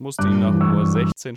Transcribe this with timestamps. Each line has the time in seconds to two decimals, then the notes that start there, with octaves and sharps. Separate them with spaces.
0.19 G2 D6 F#6
0.46 E3
0.61 C#6 E6
0.75 G2
0.95 E6